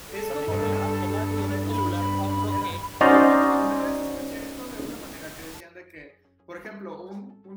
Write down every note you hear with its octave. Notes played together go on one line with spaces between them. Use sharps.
A4
G2
B5
C#4 D#4 F#4 C5 D5 D#5